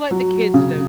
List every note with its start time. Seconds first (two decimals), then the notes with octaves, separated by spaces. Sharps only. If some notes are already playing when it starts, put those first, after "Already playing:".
0.11 F#3
0.54 C#3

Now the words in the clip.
like the kids don't